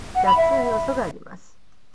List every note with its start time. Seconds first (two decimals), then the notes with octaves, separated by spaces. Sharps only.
0.15 F#5
0.26 B5
0.37 E5